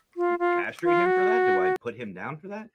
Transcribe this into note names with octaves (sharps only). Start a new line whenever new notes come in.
F4
F4
F4
F#4